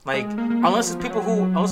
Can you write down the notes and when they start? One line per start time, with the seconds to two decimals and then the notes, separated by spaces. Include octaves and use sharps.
0.14 G#3
0.38 A#3
0.50 A#3
0.62 B3
0.74 F#3
0.86 F3
1.00 F3
1.10 F#3